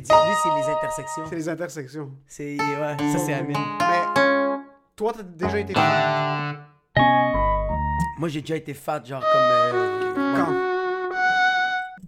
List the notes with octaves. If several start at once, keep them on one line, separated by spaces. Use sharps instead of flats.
D#5 A#5
A4
D3
G#3
F4
C#4
F#2 G#3
A2 D3 D#3 G4 E5 F#5
C3 B3 C#4 D#5 G#5 C#6
G1 B5
D2 A#5
D#5
F#4
C#4
F#4
F#5